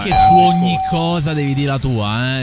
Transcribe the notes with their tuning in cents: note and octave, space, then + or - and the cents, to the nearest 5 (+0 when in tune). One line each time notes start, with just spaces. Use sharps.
F#5 +45